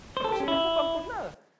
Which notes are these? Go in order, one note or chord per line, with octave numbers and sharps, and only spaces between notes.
C5
A4
G4
C#4
E4